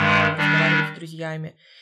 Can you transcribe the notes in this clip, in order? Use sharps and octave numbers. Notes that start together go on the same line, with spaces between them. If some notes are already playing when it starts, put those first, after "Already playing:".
Already playing: G2 D#3 G#3
D#3 G3 D4